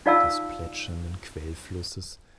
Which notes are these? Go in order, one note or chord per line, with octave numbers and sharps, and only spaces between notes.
D#4 F4 D5 F5 A5 E6